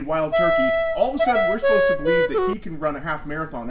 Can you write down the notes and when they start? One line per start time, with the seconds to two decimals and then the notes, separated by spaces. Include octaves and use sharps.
0.32 E5
1.19 E5
1.26 F#5
1.34 E5
1.62 C#5
2.05 B4
2.33 A4
2.38 F#4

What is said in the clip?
Mm-hmm. wild turkey. All of a sudden, we're supposed to believe that he can run a half marathon